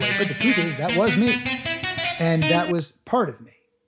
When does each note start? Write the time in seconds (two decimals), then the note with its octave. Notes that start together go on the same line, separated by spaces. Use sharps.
0.02 G#3
0.12 G3
0.41 A3
0.50 G#3
0.89 A#3
1.07 B3
1.27 B3
1.46 C4
1.66 E4
1.84 F#4
1.98 E4
2.04 F4
2.42 D#4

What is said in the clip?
way. But the truth is, that was me. And that was part of me.